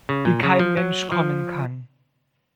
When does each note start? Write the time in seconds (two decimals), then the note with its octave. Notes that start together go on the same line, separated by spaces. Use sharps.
0.09 C#3
0.25 A#2
0.43 C#3
0.59 F3
0.77 F#3
1.12 F3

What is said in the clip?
wie kein Mensch kommen kann.